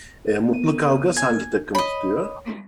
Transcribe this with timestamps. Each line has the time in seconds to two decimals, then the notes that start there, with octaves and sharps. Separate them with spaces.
0.51 B3 D#7
1.16 G#5
1.75 C#5 D#5 B5